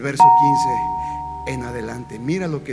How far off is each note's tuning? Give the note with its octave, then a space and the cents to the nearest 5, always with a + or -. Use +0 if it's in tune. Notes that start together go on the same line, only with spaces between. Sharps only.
F#5 +0 A#5 +0